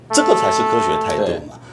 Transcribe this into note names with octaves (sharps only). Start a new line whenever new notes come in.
A3